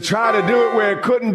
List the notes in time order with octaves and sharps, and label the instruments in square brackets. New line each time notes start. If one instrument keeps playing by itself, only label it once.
[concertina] F#4 G4 C5 [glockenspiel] D6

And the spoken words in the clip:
try to do it where it couldn't